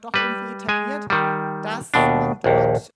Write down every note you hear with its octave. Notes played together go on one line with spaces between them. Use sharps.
G3 B4
G#3 G#5
D#3 G3
D#2 B2 D4
A#1 D#2